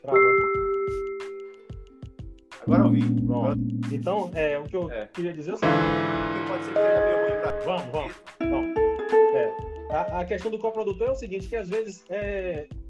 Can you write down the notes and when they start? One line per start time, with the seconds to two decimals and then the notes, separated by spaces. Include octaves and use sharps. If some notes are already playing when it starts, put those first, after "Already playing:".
0.12 G4 E6 C7
2.67 A#2 G#3 A#3 B3 C#4 D4
5.62 G#2 D3 E3 E4 F4
6.76 G#4 D#5
8.40 E4
8.76 A4
8.99 G#4
9.12 A4
9.90 D#5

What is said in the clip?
Travou um pouquinho. Agora eu vi. Pronto. Agora... Então, é, o que eu é. queria dizer é o seguinte. Porque pode ser que esteja meio ruim para Vamos, vamos, vamos. É. A, a, questão do coprodutor é o seguinte, que às vezes é,